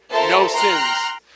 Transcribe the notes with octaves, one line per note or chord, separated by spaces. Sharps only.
F4 A4 A#4 C5 E5 A5
G5 A#5 C6 F6 F#6